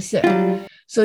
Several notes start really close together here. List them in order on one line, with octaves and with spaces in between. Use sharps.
F4 G3 F#3